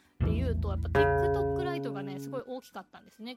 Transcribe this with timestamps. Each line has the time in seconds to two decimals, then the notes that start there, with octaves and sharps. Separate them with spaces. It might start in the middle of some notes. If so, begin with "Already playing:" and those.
0.20 A#1 E2 E3
0.95 C#3